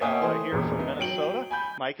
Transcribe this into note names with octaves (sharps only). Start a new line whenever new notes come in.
A#3 C#5 E5 G5 G#5 D#6
E3 A3 C5 G#5
E1 A1 A#2
B3 D#4
F#3 G5 D7 F#7
G#5 B5 G6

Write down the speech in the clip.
uh, here from Minnesota, Mike